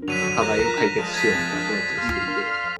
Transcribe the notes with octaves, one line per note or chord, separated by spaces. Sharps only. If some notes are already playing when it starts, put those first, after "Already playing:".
F#2 D3 F#3 B6 D#7 F7
A#4 A#5 F#6 A#6 E7
F3 G#3 A5 D#7
G#6 A6 B6
F5 C6 F6